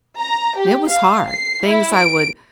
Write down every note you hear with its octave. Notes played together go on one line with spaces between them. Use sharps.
A#5
G4
F5
C7
E4
D7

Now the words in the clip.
And it was hard. Things I would